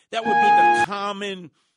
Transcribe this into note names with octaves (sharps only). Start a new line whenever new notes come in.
A#3 G#5
G#4
F4